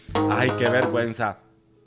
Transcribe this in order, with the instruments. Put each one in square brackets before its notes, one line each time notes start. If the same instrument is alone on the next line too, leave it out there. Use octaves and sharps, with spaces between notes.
[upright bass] F#2
[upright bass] G#2 [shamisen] D#3
[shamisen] E3
G#3
G#3
E3